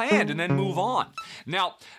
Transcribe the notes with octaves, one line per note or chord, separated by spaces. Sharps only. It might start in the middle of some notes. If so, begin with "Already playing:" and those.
G#3
C#3
E6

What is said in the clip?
hand and then move on. Now,